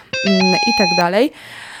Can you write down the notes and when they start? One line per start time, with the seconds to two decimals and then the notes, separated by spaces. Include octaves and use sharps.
0.14 C5
0.26 E5
0.41 G#5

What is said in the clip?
mm, i tak dalej.